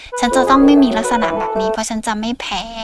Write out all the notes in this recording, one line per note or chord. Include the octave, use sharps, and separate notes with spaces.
B4
F2
G#4
D#3
A3
F#3
B4
E3
A4
A3